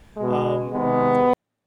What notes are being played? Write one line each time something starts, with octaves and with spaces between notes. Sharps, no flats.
B2 G#3
C3 D#3 G#3 B3